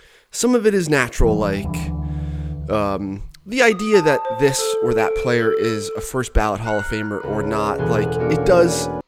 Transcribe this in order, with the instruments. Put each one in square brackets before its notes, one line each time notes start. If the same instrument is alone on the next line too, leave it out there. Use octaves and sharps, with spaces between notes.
[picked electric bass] F1 E3 G3
D2 D3 E3
[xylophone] D#6
A5
C5
A4
D7
A4
[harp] A#5 F6 F#6 C7 C#7
C#2 B4
E1 B2 A4 G#5 C6 F#6
A#3 C#4 D4 F#4 A#4
B4 D5 G#5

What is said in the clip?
some of it is natural, like um, the idea that this or that player is a first ballot Hall of Famer or not. Like it does,